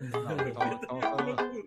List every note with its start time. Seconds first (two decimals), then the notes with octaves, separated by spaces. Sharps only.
0.14 G#4
0.38 G4 G#4
0.61 B4 G5
1.03 E4 G5
1.18 B3 D4
1.38 B3 G#4 C5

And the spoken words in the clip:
não, então, então, então,